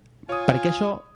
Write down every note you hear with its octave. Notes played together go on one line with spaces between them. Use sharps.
F4 C#5 G#5 D#6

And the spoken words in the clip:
per què això